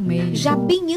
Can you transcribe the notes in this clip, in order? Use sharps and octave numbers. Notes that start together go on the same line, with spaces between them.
B2
G3 A#3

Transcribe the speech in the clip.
meio. Já bem